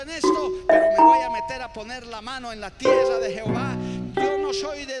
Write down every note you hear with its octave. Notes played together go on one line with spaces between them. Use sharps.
F#4
E5
A#5
G4 B4 C5
B1 B2
G4